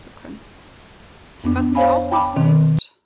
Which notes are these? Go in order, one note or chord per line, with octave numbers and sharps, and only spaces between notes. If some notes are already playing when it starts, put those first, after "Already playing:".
F2 B3 D4
C5 C#5 F5 G#5 B5
G5 A5 B5 D6
B2 D#3 C4